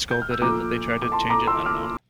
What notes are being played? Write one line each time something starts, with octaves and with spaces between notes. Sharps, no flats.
G6
F6
E6
A#2 F3 A3 A#5 D6
D6
A5 C6
A#5 D6
C6 E6
D6 F6